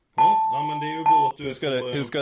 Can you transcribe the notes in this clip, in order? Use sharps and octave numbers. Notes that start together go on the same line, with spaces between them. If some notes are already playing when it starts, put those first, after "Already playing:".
A5
A5